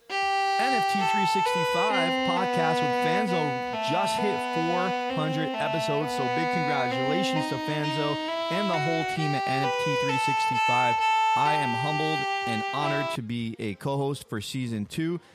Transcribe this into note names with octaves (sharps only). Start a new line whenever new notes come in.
G4
A4
B4
C4
B3
B3
A3
B3
C4
A3
B3
C4
D#4
D#4
E4
F#4
G4
B4
A4
A4
A4
G4
E4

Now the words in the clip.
NFT 365 podcast with Fanzo just hit 400 episodes. So big congratulations to Fanzo and the whole team at NFT 365. I am humbled and honored to be a co host for season two.